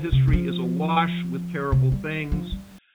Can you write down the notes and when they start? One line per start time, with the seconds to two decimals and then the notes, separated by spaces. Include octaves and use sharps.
0.12 C3
0.28 G3
0.33 F3
1.72 C3
1.92 G3
2.32 F3
2.52 G3